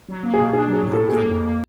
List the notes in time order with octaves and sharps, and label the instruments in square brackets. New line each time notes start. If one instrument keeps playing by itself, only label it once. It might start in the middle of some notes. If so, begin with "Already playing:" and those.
[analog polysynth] F#3
A#3
[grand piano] G#4
[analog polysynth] B2
[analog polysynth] D4 [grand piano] G#4
[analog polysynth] F#3
[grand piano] G#4
[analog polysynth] A2
[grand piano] A4
[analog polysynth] A2
[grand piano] G#4
[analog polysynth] A#3 [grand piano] A4
[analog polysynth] F2
A#3